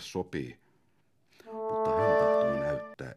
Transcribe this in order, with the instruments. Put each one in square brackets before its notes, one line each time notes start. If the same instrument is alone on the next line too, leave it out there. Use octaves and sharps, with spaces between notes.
[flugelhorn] A3
[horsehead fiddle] D5